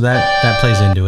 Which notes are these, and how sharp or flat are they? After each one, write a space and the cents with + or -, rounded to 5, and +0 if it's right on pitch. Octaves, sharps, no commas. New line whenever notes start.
D5 +0 G5 +0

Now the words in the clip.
that that plays into